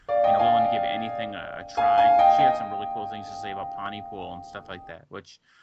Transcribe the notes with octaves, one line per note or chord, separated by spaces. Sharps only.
D5 F5
D#5 G5
F5 G#5
F5 G#5
F5 G#5
D#5 G5
D#5 G5